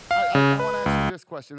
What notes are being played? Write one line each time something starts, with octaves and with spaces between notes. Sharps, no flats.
F5
C#3
B4
C#2